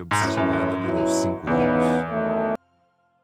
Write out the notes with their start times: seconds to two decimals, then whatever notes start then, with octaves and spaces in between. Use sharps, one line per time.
0.11 G#2
0.21 F#2 A2 E3 A3 C#4 E4
0.37 F#2
0.53 F#2
0.84 B2 F#3 C#4 E4
1.47 E2 C#3 E3 B3 D#4
2.10 F#2 D#3 A3